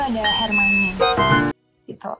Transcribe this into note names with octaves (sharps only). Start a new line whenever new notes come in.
A#6 G7
E7
A#4 C5 F#5 D#6
C2 C6
A#2 D3 F#6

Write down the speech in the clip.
ada Hermione. Gitu.